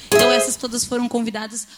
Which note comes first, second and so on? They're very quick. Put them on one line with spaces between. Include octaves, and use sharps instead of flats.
G#4 E5 C5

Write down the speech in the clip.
Então essas todas foram convidadas.